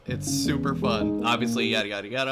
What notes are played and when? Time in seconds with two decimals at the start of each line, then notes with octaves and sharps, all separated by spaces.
0.08 G1
0.27 C#3
0.45 E2
0.63 E1
0.82 G#3
1.01 D#4
1.19 A#3
1.38 A#2
1.55 G4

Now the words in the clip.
It's super fun. Obviously, yada yada yada.